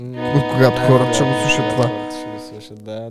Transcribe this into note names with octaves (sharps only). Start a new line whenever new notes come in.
B3 D#4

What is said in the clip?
Кога- когато хората ще го слушат това. Хората ще го слушат, да.